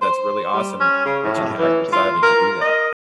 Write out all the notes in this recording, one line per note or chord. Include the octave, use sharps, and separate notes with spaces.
C5
G3
C#4
C#3
A2
E3
F4
A#4
D#5